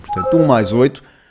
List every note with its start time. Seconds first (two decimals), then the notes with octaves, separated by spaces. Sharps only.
0.09 G#5
0.17 E6
0.25 C5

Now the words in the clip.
Portanto, 1 mais 8